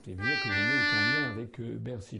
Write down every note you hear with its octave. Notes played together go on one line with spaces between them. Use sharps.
G4
D4